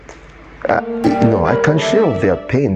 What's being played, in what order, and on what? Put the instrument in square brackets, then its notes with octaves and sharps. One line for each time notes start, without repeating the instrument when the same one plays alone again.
[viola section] A3 A#3
[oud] G3 [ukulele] G5
[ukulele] A#4 C#5 B5
[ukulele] D4 A4 [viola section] A#4 D5 E5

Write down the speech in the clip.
I, you know, I can share of their pain